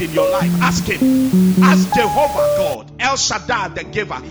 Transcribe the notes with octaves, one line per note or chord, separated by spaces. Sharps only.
C#5
F3
C4
F#3
F#3
G#5
D5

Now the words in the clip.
in your life. Ask Him. Ask Jehovah God, El Shaddai, the giver.